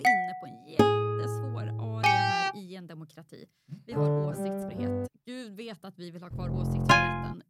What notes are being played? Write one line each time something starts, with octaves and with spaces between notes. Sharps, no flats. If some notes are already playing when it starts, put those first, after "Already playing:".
F#5 B6
A2 G#4
G4 G#5 C#7
D3
G3
G2 B3
F1
F4 G#5